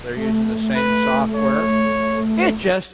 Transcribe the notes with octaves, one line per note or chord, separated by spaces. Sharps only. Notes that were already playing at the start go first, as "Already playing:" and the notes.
A3
B4
C#5